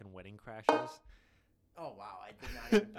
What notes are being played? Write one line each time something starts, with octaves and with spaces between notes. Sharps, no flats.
D#4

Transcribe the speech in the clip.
in Wedding Crashers? Oh wow, I did not.